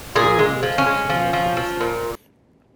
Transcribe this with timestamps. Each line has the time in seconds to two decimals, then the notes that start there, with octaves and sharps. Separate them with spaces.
0.15 A#2 G#4
0.39 G#3
0.63 F3
0.78 C#4
0.86 G#3
1.10 F3
1.33 F3
1.57 F3
1.81 A#2